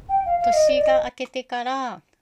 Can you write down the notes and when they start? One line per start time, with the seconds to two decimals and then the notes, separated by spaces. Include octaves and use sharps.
0.09 G5
0.26 F5
0.40 F5
0.53 D#5
0.67 D5
0.81 D#5